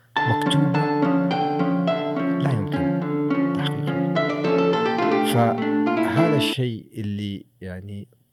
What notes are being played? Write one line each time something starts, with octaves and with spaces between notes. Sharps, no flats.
D3 A5
F3 C#4
D3 A5
F3 C#4
D3 G5
F3 C#4
D3 E5
F3 C#4
D3
F3 C#4
D3
F3 C#4
D3
F3 C#4
D3 E5
D5
F3 C#4 A4
A4
A#2 A4
G4
A3 D4 F4
G4
A#2
A3 D4
A#2 F4
E4
A3 D4 E4